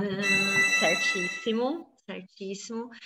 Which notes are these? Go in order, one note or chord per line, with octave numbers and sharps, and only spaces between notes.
E6 B6